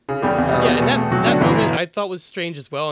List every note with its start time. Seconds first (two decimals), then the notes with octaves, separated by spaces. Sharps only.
0.09 C#3
0.22 E2 G3 G4
0.38 E2
0.53 G3
0.67 B2
0.82 A3
0.97 E2
1.12 F#3 F#4
1.26 B2 D3 D4
1.41 G1 E3 E4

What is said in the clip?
Um, yeah, and that that moment I thought was strange as well.